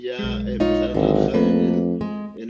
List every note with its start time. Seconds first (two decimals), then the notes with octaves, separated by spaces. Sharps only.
0.19 B1 G#3
0.60 D#4 F4 C#5
0.94 G#1 D3 F#3
1.34 F2 A3 A#3 A4 B4
2.01 G#3